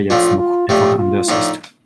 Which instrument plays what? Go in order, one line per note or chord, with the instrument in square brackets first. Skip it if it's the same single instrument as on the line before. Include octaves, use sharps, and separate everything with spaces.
[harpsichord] A2 F3 A3 D4 [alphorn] F4
[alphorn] F4
[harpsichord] A2 F3 A3 D4 [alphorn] G4
[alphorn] F4
[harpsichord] A2 F3 A3 D4 [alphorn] D#4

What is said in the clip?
jetzt noch einfach anders ist.